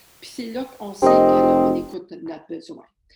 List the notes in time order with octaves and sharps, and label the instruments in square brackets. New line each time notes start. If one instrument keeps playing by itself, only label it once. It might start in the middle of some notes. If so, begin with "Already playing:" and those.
[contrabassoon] F1 [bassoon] C4 [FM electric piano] G4 A#4 D#5